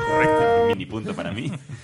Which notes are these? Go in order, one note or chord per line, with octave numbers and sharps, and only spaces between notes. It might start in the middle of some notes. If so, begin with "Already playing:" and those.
Already playing: A#4
D#4
A#3